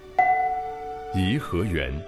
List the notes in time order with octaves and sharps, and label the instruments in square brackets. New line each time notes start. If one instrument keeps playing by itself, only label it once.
[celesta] F#5